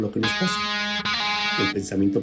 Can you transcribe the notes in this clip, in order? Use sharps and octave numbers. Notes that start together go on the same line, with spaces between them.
G#3
G#3
A#3
G#3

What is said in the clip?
lo que nos pasa. El pensamiento